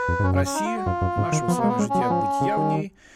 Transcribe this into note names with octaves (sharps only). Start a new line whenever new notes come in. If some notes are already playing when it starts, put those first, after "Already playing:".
Already playing: B4
F2
G#2
F#2 C#4
C#4
C#4
D#4
F4
F#4
F#2 F4
F#2
G#2
D#3
F3 B3
A#3
G#3
B3
G#3 C#4
F#3 C#4
B3
F3 C#4
C#3
D#3